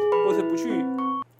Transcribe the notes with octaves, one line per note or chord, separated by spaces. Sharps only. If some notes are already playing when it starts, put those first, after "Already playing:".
Already playing: G#4
B4 B5
E4
C4
C#6